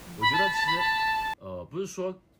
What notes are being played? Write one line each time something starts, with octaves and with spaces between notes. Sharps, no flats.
B5
A5
A5
B5
A5